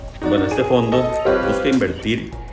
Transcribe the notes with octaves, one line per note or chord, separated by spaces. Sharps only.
D#4 F#4 D5
G#4 D#7
A4 D#5
G3 C4 F4 G4 B4 C#5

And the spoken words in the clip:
Bueno, este fondo busca invertir